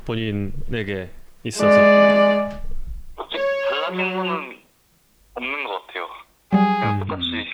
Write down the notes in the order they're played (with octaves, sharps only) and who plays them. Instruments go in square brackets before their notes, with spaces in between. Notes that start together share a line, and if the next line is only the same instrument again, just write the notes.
[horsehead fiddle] G#3 D5
[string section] C#5
F#3
[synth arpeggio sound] F#3 G3 [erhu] G#4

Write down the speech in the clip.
본인에게 있어서. 솔직히 달라진 거는 없는 것 같아요. 그냥 음. 똑같이